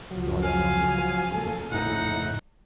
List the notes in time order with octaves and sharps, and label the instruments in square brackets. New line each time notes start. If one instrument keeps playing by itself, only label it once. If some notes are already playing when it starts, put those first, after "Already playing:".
[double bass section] C#2 C#3 F3 [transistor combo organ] F#3
[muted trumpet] F5 [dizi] G#5
[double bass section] C#3 A#3 [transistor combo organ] A4
[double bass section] A#1 F2 C#3 [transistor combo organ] A2 E4 [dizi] D#4 [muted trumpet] F#5